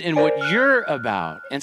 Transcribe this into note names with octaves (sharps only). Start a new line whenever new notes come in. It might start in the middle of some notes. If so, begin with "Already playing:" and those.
A#4 C5 D5 G#5
F6 F#6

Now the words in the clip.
in what you're about. And